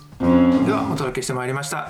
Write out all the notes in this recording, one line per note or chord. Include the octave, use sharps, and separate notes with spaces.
F2 C#4
A2